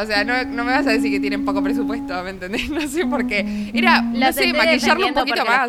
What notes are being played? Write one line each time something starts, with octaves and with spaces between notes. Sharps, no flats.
C#4
B3
G#3
A#3
B3
B3
A#3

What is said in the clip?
O sea, no, no, me vas a decir que tienen poco presupuesto, ¿me entendés? No sé por qué. Era, no sé, maquillarlo un poquito más.